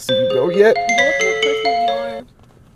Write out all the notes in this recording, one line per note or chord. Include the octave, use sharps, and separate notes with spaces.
C5
G#4
G#4
F5
C7
C#5 B6
A4 C7
A4 C#7
F5
C#5